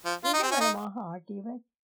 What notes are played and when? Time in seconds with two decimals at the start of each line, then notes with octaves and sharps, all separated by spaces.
0.05 F3
0.25 F4
0.34 D#4
0.43 C4
0.51 C#4
0.61 D#4